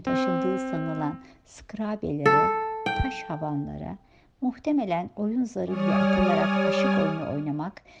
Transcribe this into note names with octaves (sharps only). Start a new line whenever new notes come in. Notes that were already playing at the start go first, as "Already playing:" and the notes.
C4
A4
G5
G3 C#5 D5 G#5 D#6 F6